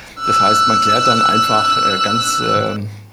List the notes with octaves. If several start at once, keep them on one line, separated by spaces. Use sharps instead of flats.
E6 F#6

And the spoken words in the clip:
Das heißt, man klärt dann einfach äh, ganz, äh,